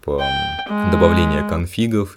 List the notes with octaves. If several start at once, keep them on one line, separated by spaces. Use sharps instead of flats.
G5
G#3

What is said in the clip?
эм, добавления конфигов